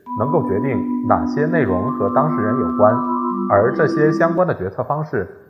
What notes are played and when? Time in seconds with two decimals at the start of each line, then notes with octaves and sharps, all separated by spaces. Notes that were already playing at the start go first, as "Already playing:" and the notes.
0.06 B3 B5
0.26 D4
0.47 F4
0.67 B3
0.87 B3
1.07 D4
1.28 F4
1.48 B3
1.68 B3 C6
1.88 F4 D6
2.08 B3 E6
2.29 F4 D6
2.49 B3 E6
2.70 F4 D6
2.89 B3 B5
3.05 D6
3.10 F4 C6
3.30 G3 D6
3.51 C4
3.71 E4
3.91 G3
4.11 G3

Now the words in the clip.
能够决定哪些内容和当事人有关，而这些相关的决策方式